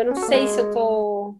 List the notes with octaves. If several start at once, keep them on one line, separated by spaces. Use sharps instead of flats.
C#4
F#4
A4
A#3
G#3